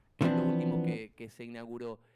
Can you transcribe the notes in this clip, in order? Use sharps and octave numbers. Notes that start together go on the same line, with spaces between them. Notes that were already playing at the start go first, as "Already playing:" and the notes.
D3 E3 F3 B3 C4 D4